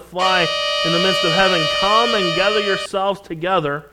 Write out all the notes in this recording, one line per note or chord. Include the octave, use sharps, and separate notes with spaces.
D5 D#5